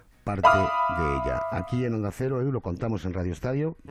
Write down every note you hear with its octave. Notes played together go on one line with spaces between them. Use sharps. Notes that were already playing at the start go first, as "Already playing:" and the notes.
E5 F5 B5 D6 D#6 F6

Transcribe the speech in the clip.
parte de ella. Aquí en Onda Cero, hoy lo contamos en Radio Estadio,